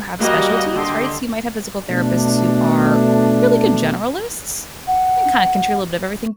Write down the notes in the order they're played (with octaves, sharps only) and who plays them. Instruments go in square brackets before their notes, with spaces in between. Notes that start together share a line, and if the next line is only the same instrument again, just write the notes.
[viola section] G3 A#3 F#4 D#5
D3 G4 D#5 C6
[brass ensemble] B2 A3 D4
[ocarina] F#5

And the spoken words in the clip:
have specialties, right? So you might have physical therapists who are really good generalists and kind of can treat a little bit of everything.